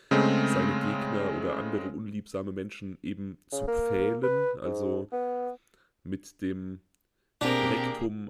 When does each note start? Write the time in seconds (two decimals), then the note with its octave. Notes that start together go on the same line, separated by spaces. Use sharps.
0.11 C#3 G#3 A3 C4
3.52 C#3
3.68 A#3
4.23 B4
4.65 G#2
5.12 B3
7.41 B2 A#3 C4 D4 G4 G#4 A#4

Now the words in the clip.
seine Gegner oder andere unliebsame Menschen eben zu pfählen, also mit dem Rektum